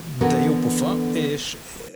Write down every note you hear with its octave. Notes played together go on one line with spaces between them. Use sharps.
D3 E3 B3 F#4 A4 A#4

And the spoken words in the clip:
de jó pofa, és,